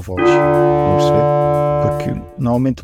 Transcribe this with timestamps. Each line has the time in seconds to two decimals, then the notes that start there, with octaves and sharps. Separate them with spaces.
0.17 D3 D4 F4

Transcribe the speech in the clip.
voz. A perceber? Porque normalmente